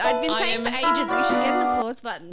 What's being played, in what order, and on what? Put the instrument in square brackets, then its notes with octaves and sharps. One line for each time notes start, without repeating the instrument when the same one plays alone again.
[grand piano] B4 E5 A5
[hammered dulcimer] E4 A#4
F#4 D5 F5
[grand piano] B3 [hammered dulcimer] D4 G#4 F#5